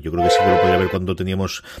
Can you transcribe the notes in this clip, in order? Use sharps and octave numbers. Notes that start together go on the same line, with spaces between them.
A4 B4 C5 F5